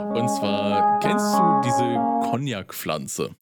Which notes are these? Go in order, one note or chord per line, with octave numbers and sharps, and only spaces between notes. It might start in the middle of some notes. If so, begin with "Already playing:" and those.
Already playing: G#3
C#4
G#3
G#4
G#3
C#4
C#4
A#3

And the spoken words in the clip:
Und zwar, kennst du diese Cognac-Pflanze?